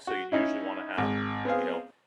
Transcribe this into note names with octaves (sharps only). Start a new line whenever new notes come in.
F#4
C#4 D#4 E4
G#1
B3 C4 G#4 F5